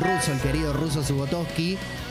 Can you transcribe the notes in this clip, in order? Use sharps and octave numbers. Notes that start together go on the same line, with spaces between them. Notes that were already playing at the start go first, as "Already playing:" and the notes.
E4 F#5 A#6 D7
G4 B4 C5
A#1 A3 F#6 B6
B2
G#1 B2
F#2 D#3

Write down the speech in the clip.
ruso, el querido ruso Subotovsky,